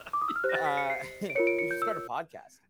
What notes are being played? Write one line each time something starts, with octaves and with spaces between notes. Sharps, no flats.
D6
D#6
E6
F6
G4 C5 F#6
A#6
A6
B6
C#7
C7
D7
F4 A#4 C#5 C#7
D7
C#7
G6
E6